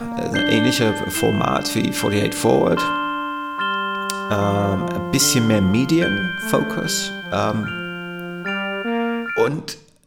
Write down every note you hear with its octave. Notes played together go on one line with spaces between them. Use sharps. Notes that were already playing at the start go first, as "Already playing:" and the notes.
Already playing: A#3
D4 G6 C7 G7
D4
E4 G6 C7 E7 G7
D4
G6 C7 E7 G7
C6 F6 A6 E7 G7
G3 C6 F6 A6 E7 G7
F3 F6 C7 G7
F3
D3 F6 C7 G7
F3
G3 G6 D7 G7
A3
G3 G6 D7 G7
F3
F3 F6 A6 D7 F7
G3 F6 A6 D7 F7
A#3
F6 A6 D7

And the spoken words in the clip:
eine ähnliche Format wie 48 Forward. Ähm, ein bisschen mehr Medienfokus. Ähm, und